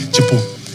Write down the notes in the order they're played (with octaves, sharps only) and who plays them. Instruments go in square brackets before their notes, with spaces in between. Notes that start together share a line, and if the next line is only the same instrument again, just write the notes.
[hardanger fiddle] B4